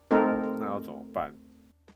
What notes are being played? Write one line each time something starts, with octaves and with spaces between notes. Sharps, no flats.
A3 C4 D#4 A4 A#4